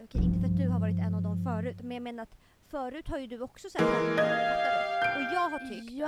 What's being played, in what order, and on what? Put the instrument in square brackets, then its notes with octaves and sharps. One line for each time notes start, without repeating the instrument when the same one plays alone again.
[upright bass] G2 F3
[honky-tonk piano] E3 G#3 A#3
[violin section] G4 F5 [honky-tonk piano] D#5 G#6
[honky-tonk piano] G6 D7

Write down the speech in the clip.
Okej, inte för att du har varit en av dem förut, men jag menar att förut har ju du också så pratat, fattar du? Och jag har tyckt, ja!